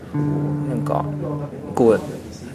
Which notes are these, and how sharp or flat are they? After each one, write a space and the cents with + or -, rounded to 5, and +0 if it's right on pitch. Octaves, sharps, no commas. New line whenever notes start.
D3 +0